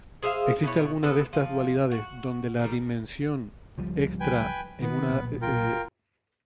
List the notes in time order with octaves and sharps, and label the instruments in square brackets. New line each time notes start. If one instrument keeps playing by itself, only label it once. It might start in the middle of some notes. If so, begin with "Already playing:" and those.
[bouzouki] G#4 C5 E5 F5
B2 E4 C#5
D3 B3 A4
F3
F#4
D#3 G3
[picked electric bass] C#2 F3 G3
[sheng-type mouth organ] B4 G5 G#5
[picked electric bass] D#3 [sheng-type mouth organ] B3
[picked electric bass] B1 A#2
[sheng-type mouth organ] F4 A#4 G5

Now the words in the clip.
¿Existe alguna de estas dualidades donde la dimensión extra en una eh,